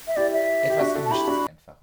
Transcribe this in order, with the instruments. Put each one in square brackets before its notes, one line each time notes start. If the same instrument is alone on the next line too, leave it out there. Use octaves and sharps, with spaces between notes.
[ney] E5
[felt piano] E4 G4 [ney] D5
[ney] E5
[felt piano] G4
D4 F#4
F#4 A4
[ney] A5
[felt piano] E4 G4 [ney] B5
[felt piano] D4 F#4